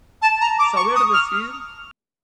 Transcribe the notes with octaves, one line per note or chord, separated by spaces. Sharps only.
A5
A#5
D6
C#6
D#6
F6